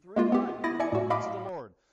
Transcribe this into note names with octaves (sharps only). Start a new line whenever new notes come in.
G#3 A#3 F4
B3 G4
E4 D#6 A6 A#6
D5 E5 G#5 C#7
A2 F#4
D#5 F5 B5 D6